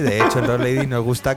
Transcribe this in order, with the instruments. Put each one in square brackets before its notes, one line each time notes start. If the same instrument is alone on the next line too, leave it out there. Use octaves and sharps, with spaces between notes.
[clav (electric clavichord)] A3 F4 G4 B4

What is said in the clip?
De hecho, en Rock Ladies nos gusta